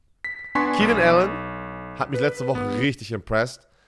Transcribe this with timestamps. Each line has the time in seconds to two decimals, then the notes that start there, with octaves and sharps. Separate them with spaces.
0.24 B6
0.55 B3 D4 G#5 C6 C#6 B6
0.80 B1
2.14 B4
2.55 B3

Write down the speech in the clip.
Keenan Allen hat mich letzte Woche richtig impressed,